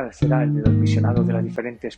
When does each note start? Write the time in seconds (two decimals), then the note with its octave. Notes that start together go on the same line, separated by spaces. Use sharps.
0.22 D3
0.66 G#2 D#3 A#3
1.16 A#2 F3